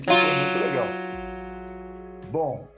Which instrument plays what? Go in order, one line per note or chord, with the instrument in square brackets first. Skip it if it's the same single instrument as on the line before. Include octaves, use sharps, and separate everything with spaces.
[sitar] F#3 F4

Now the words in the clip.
que foi muito legal. Bom,